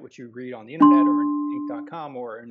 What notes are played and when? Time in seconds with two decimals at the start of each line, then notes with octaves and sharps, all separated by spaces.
0.80 D4 C6